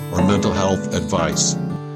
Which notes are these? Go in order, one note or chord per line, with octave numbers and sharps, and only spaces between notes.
C#2 B2 G#3 A4 C#5
G#4 B4
A4 C#5
B4 D5
F2 C#3 G#3 C#4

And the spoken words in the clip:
or mental health advice.